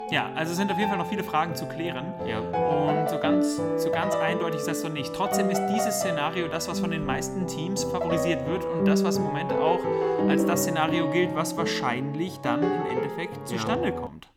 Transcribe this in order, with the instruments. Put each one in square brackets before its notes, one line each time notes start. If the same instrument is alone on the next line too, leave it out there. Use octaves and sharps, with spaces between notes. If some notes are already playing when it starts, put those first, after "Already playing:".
Already playing: [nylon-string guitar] A3 [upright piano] F#5 G#5
[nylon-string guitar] C3
F3
[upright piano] A5
G#5
[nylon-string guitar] F2 [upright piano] G5 A5
[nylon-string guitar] A3
C3
F3
F2
[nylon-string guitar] E3 [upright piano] F#5 G#5
[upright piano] F5 G5
[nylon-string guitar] A3 [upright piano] E5 F#5
[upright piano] D5 E5
[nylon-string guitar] D4 [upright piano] D5 E5
[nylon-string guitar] E3
[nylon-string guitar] E3 [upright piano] E5
[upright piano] D#5
D5 E5
[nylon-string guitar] A3
D4
E3
[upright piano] F#5
[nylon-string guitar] G3 [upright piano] D#5 F5
[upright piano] E5 F#5
[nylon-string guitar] C3
[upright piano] F#5
D#5 F5
[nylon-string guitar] E3 [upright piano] D5 E5
[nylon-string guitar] E2
G3
C3
E3
E2
[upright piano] E5
[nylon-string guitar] C4 [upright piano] C#5 D#5
[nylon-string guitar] E3
G3
C#3
[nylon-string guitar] C4 [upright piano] A4 B4
[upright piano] G#4 A#4
[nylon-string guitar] E3 [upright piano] G4 A4
[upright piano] F#4 G#4
[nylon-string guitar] G3 [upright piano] D#4
[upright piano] E4
C#4 D#4
[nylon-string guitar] C#3
[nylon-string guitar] C#3 [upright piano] C#4 D#4
[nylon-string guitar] F3
A3
C#3
C#3
[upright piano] D4
[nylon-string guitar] F3 [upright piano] F#4 G#4
[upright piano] G4 A4
A4
[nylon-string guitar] A3 [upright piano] G#4 A#4
[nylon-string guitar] C#3
E2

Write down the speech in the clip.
Ja, also es sind auf jeden Fall noch viele Fragen zu klären. Ja. Und so ganz, so ganz eindeutig ist das doch nicht. Trotzdem ist dieses Szenario das, was von den meisten Teams favorisiert wird und das, was im Moment auch als das Szenario gilt, was wahrscheinlich dann im Endeffekt zustande ja. kommt.